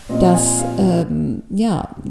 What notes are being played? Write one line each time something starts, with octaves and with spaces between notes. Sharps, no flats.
A#2 F3 C4 F4 D#5
G#5
F5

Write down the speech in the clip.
dass ähm, ja,